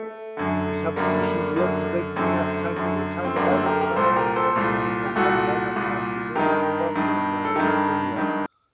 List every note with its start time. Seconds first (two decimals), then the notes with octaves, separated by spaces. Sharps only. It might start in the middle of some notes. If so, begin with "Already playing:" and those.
Already playing: A3
0.37 F#2 D3
0.96 F#2 D3 G3 A#3
1.56 F#2 D3
2.16 F#2 D3 A3 C4
2.76 F#2 D3
3.25 C4
3.36 F#2 D3 A#3 D4
3.51 A3 C4
3.66 G4 A#4
3.81 G4 A#4
3.96 C2 A#2 A4 C5
4.16 G4 A#4
4.36 A4 C5
4.56 C2 A#2
5.06 G4
5.16 C2 A#2 F#4 A4
5.76 C2 A#2
6.36 G2 D#3 G4 A#4
6.96 G2 D#3
7.45 A4
7.56 G2 D#3 G4 A#4
8.16 G2 D#3